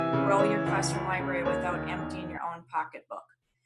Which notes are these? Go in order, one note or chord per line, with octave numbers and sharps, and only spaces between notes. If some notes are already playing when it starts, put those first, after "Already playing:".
Already playing: C3 E3 E5 G#5
C#3
E3 C#5 E5
C#2
C#2
C#3
D#2 C#5
D#3
E2